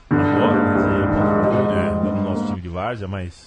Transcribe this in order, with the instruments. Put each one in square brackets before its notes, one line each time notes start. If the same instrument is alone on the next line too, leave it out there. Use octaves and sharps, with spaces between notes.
[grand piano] G2 [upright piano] D3
[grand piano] G#2
[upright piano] A#3
[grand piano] G2
[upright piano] C2 [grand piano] G2
[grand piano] G2
[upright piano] D#3
[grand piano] G#2
[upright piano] F2 [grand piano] G#2
[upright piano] G3
G2
A#3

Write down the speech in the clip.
Adoro a resenha pós-jogo, É. lá no nosso time de várzea, mas.